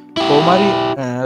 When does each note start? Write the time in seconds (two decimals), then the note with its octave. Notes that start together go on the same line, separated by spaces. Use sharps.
0.17 E4 G4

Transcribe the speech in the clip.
කෝමරි